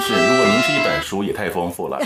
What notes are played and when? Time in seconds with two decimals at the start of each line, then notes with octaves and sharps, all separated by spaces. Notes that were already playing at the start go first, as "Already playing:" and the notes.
Already playing: G4
0.11 E5
0.45 F4
0.78 E4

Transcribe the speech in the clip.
是，如果您是一本书，也太丰富了。